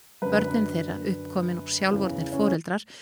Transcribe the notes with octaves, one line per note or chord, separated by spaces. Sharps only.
F#2 D3 B4
E2 C#3 E3
C#4